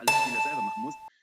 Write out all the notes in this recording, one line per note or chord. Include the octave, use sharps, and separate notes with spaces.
A5